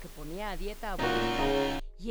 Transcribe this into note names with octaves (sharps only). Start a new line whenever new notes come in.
A#2 C#4 D#4 F4 F#4
C#3 D#4